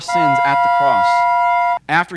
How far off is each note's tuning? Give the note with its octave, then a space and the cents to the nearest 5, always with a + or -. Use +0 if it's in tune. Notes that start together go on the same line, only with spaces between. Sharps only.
F5 +0 B5 -20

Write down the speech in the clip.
sins at the cross. After